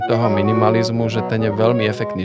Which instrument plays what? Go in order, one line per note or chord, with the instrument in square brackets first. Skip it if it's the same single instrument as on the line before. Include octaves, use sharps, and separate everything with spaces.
[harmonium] A#2 F#5
E5
F#3 D#5
G#4
A#2 F#4
F#3
E2
B2 F#3
E2 E4
G#4
B2 F#3 A#4
B2 C#5
G#3